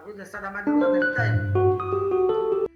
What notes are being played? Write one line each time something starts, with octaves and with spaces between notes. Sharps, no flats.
D4
C5
F#6
A2
G2
F#4
D#6
G4
F#4
A4
G4